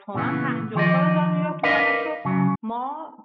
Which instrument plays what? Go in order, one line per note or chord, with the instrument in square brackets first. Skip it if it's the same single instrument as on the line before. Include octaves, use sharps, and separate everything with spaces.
[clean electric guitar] A#2 C#3 E3 B3
D#3 F3 D5 D#5
D#4 A#4 B4 D5 D#5 F5
C#3 F#3